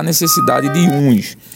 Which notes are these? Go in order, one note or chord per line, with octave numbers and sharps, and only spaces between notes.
D#6
D#5
G4
F#5